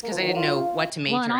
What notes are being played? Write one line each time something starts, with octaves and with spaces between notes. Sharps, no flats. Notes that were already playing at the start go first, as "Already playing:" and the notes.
A#3
F3
D#3
F#3
F4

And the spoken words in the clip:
because I didn't know what to major Well, and in.